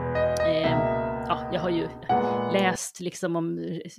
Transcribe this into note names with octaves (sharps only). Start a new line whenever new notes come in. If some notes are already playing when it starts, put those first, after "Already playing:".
Already playing: E2 B2 G#3 B3
D#5
D#5
C#2 B2 A#3 E5
A#2 G#3 B3 F#5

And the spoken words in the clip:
eh, ja, jag har ju läst liksom om